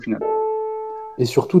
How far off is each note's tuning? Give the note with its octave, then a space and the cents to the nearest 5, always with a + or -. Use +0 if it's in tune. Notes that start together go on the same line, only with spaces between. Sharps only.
A4 -15